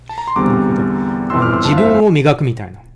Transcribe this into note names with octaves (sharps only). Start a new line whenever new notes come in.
A5
A#5
C6
E2 D3 G3 C4 A#5 D6
G1 F2 E3 C6 E6
D6 F6
C6 E6
A5 C6
F5
C5 E5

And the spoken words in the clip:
なるほど。あの、自分を磨くみたいな。